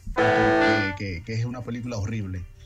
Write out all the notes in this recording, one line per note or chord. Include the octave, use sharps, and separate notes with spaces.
A2 E3 B3
D4